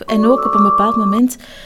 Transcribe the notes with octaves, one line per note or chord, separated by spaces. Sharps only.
F#4 A4 D5 C#6
D6
E6
C#6
D6